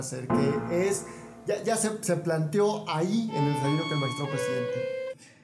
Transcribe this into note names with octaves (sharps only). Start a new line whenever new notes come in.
B1 A#2 F3 A3
D4 A4
C#6
B4 C#5
C5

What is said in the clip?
hacer, que es, ya, ya se, se, planteó ahí en el desayuno que el magistrado presidente,